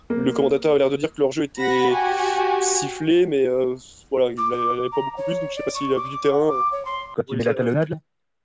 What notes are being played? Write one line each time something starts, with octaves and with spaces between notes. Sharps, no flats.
A#3
F#5 B5 A#6
F#4 G4 G#5
D6
D6
A#5
C#5
D5
C#6
D6
F#5
D6
C#5
C6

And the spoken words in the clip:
Le commentateur avait l'air de dire que le hors-jeu était sifflé, mais voilà, il avait pas beaucoup plus, donc je sais pas s'il a vu du terrain. Quand il met la talonnade, là